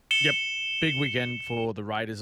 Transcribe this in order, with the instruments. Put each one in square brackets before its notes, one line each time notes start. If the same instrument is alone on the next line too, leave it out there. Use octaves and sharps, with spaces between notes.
[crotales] C#7 E7 G7